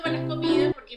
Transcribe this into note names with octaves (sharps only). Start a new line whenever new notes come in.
C3 C4 E4
E4
C3 D4 F#4